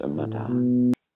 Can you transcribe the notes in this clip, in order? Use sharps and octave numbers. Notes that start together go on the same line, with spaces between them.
A2
B2